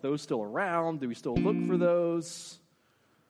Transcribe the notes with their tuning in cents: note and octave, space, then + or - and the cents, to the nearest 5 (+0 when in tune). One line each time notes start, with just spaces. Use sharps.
F3 +0 A#3 +40 D4 +0